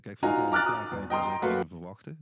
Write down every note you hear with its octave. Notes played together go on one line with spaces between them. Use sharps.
D#4 F4 F#4 G#5 A#5
A#5 D6 F6 F#6 A6
D#6
E2
D#5 G5 A#5 C6 D#6
F#3 A3 A#3 F#4 B4 F5